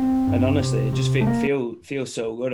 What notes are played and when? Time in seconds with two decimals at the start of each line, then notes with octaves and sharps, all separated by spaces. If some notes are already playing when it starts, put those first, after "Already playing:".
Already playing: C4
0.27 G2
0.60 C3
0.93 C3
1.21 A3
1.27 A#3